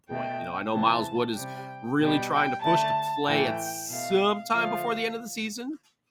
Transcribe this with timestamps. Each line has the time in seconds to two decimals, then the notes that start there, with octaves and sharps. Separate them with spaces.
0.09 B2 A3 G5
0.73 C3 E3 A3 A5
1.36 C3 G3 G5
1.99 B2 G3 G5
2.32 G5
2.63 D3 A3 A5
3.26 A2 E3 A3 G5
3.89 B2 A3 F5
4.52 D3 F3 A3 F5